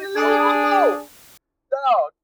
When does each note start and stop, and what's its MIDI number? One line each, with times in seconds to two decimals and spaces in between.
0.16 1.00 62
0.16 1.00 68